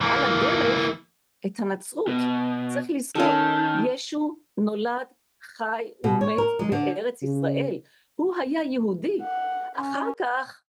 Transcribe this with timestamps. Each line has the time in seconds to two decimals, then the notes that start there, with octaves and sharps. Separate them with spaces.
0.01 E3 A#3
2.07 B2
3.15 D#3 C#4 A4
6.04 B2
6.21 C#5
6.38 A#4
6.59 G#3
6.72 D3
7.22 C#3
9.22 F#5
9.76 C#4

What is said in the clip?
על הדרך את הנצרות. צריך לזכור, ישו נולד, חי ומת בארץ ישראל, הוא היה יהודי. אחר כך